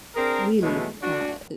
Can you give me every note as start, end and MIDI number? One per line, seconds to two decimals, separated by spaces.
0.16 0.46 60
0.16 0.46 62
0.16 0.46 68
0.16 0.46 70
0.62 0.87 47
0.62 0.87 52
0.62 0.87 54
0.62 0.87 56
0.62 0.87 57
1.02 1.32 62
1.02 1.32 66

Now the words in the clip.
really uh,